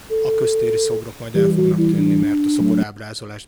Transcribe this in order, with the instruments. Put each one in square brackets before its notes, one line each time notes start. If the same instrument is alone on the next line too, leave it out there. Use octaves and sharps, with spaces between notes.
[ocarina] A4
[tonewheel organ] E3 G3 [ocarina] G4
[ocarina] F#4
E4
D4
[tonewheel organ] F#3 A3